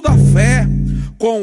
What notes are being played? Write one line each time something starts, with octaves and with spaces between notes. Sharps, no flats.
G1 C#3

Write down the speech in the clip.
da fé, com